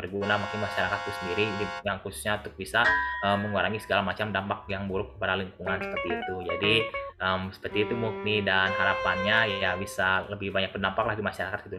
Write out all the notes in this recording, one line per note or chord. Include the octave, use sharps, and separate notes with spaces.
C5 F5 G#5 A#5 C#6 F#6
B5 G6 G#6 A#6
G3
G3
C#5
A#3
F#5
C#5
D#3
C#5
C#5
G3
C5